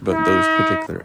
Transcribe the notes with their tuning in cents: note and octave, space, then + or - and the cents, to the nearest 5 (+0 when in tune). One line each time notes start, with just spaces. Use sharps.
D#4 +45